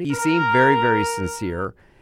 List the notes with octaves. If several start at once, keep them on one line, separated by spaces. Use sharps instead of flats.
A#4